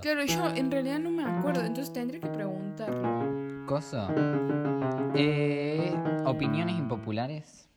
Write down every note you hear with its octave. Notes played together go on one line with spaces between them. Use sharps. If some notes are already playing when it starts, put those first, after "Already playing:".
E3
F3
F#3
F3
E3
D#3
B2
A#2
C#3
D#3
D3
C#3
D3
C#3
C3
C#3
C#3
D3
D#3
E3
D#3
A2